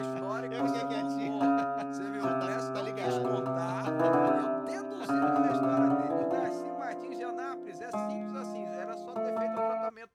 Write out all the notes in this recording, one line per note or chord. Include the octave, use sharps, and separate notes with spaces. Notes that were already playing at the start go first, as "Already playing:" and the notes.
Already playing: C3
C#3
C#3
C3
B2
C3
C3
D#3
E3
D3
C3
C#3
D3
C#3
C3
C3
C#3
D3
E3
F3
G#3
A3
A3
A3